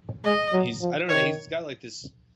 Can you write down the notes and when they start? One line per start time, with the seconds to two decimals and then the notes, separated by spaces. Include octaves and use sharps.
0.25 G#3 D#5
0.53 F#3
0.81 F3
1.09 D#3 C#5